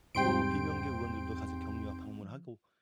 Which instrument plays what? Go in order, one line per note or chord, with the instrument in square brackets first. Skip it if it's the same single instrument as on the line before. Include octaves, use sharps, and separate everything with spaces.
[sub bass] E2 [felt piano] G#2 C3 G3 [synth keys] G5 C6 D7